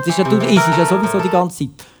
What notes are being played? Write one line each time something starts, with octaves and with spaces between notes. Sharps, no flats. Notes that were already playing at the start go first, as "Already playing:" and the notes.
Already playing: C5
E3
C3
E3
E3 A#4
A3
A2
A2
A3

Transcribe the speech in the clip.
Das ist ja, du isst ja sowieso die ganze Zeit.